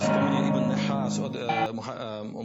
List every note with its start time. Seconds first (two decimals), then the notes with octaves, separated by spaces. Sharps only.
0.01 G#2 D#3 A#3 C#4 D#5
1.49 E3 G5